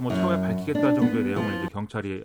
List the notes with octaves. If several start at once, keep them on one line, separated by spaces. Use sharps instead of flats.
F#2
D4
B3
F3